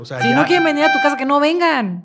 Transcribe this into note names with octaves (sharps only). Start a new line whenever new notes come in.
G5
G5
G5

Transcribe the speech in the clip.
O sea, Si ya- no quieren venir a tu casa, que no vengan.